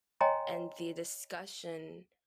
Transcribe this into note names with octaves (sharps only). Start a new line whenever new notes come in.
C#5 D#5 G5 G#5 A#5 C6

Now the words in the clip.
and the discussion